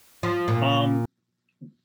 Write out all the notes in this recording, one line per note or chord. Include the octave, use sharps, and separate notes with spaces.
F3
A#2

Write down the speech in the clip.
Um,